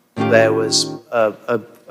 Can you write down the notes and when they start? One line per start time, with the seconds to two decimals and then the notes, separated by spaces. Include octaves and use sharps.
0.16 A2 D#3 C#4 F4 G4